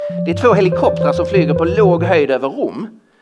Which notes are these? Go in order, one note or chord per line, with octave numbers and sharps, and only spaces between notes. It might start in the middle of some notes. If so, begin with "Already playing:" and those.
Already playing: D5
F3
G2
E3
F2 C5
D5
E3
C5
F2
E3
F2 B4
E3
A2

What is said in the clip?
Det är två helikoptrar som flyger på låg höjd över Rom.